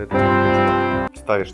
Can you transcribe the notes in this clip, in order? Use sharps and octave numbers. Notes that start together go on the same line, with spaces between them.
G2 C3 F3 C4